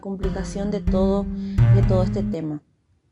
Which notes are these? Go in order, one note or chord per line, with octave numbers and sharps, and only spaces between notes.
F3
G3
A#2
G#3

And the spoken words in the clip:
complicación de todo, de todo este tema.